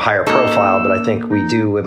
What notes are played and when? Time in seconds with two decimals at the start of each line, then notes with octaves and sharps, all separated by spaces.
0.09 C5
0.27 A#3 C#4 D#4 F#4 A4 E6
1.31 D#4